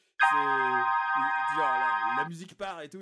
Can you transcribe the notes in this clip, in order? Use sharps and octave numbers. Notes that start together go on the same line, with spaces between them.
G5 A#5 C6 D#6 G6 G#6